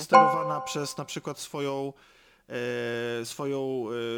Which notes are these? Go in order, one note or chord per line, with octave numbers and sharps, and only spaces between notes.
C5 G5 C6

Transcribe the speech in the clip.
sterowana przez na przykład swoją e, swoją